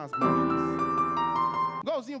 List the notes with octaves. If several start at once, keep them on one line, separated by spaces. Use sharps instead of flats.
E6
E2 E3 G3 C4 D6
E6
D6
D6
A#5
C6
C6